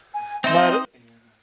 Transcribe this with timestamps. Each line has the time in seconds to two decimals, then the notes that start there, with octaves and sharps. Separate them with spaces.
0.14 G#5
0.44 C4 D#4 C5 E5
0.70 D#6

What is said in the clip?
Maar,